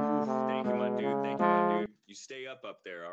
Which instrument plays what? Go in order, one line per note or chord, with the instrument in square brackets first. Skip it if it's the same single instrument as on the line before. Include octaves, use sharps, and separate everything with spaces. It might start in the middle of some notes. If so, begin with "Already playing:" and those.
Already playing: [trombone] D3 [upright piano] A3
[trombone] C3
[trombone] B2 [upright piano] G#3
[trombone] C#3
[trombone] F3 [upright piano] G#3